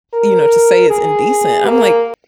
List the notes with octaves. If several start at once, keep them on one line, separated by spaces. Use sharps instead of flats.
A#4
G#4
A#3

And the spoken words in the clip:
you know, to say it's indecent, I'm like,